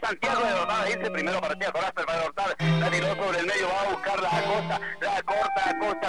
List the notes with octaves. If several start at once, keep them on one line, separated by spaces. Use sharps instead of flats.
A#3 F5 A#5 D#6 G6
F#3 D#5
D#3 G4
A3 C5
B4
F#4
E3 G3 A3
G5
E4